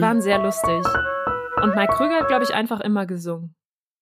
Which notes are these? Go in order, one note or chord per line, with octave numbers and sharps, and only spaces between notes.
C#5
E5 C#6
E5
C#6
C#5
E6
F#6
C#5
B4 E6
B4
E6
C#5
E5
C#6
E5
C#5 E6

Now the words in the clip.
waren sehr lustig. Und Mike Krüger hat, glaube ich, einfach immer gesungen.